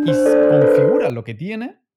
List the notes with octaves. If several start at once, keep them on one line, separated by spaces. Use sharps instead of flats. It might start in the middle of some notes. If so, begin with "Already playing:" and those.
Already playing: D4
C5
A4 D5
C5
A4 B4